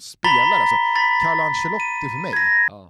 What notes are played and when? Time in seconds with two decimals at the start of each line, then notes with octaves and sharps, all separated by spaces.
0.24 A#5 B5 A6 B6 G7
0.95 B5 A6 B6
1.80 D#7
2.33 G#6 A#6